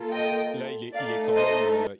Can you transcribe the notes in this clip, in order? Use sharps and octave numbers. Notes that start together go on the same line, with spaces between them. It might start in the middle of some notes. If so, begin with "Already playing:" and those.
Already playing: A#3 F4 A4
D#5 G5
A3 D#4 A4 D5 F5
C5 D#5